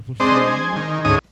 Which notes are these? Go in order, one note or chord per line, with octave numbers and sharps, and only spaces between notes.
G#3 C4 D4 C5 D#5
G#5
D#3
D2 G#2 C#4 D#5 G#5 D#6